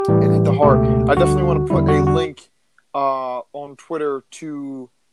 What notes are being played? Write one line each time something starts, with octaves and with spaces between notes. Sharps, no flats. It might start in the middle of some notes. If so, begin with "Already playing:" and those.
Already playing: G4
A2 E3 G3
C#2 B2 A3 G4
D2 D3 G3 F#4
E2 D3 G3 E4
F#4
F#4